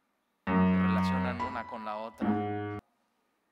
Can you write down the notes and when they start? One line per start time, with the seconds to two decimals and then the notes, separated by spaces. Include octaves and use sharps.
0.47 F#2
1.40 B5
2.22 G#2